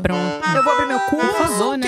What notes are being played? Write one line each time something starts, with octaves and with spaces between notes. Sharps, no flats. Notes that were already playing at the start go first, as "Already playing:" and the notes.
D3
D#4
E6
B4
G4
B3
E4
G#3